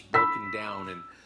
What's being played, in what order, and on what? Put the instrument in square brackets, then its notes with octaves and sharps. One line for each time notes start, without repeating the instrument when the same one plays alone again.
[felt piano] B5 E6 B6